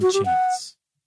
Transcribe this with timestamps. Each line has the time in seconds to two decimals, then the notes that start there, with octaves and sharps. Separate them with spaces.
0.02 F#4
0.13 G4
0.25 F#5